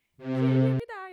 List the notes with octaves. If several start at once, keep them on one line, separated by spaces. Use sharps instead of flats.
C3